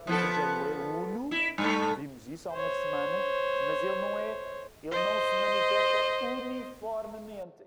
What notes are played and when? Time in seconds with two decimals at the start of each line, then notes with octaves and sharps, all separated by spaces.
0.07 F3 B3 A4
1.31 E4
1.58 G2 A3
2.52 C5 C#5
4.91 C5 D#5